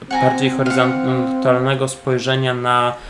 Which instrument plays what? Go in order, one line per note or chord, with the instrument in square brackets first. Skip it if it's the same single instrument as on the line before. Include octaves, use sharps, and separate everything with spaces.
[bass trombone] C4 [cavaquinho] F#5 G#5 A#5
[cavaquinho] F5 F#5